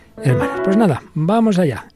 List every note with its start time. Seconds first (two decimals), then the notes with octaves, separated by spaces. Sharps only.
0.18 A3
0.29 B3
0.41 C#4
0.54 F#4
0.58 E4